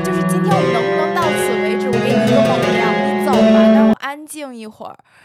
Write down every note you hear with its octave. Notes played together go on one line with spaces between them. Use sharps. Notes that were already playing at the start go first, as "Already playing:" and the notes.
Already playing: E3 F#3
F3 G3
F#3 G#3
G#3 A#3
A3 B3
A3 B3
F3 G3
F#3 G#3
G3 A3